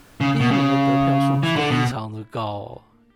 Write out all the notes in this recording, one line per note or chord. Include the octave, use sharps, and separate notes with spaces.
C#3
B2
C#3
E3
D3
B2